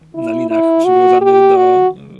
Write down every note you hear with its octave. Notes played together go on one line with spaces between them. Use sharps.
E4
E4
F#4
G4
F#4